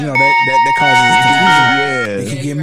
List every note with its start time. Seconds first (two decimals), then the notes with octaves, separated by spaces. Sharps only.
0.15 A#5 C#7
0.81 F#5
1.45 F6 A#6